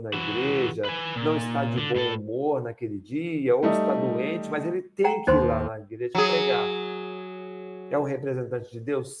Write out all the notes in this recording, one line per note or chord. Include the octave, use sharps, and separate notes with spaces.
E3 F#4
B4 G#5
A#2
D3
A2 A4
G3 A3 D#4
F#5 G5 A#5
D#2 D#4 C5 C6
F#3 G#4